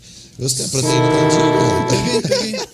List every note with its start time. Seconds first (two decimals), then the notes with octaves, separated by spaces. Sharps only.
0.83 B2 D#3 E4 A4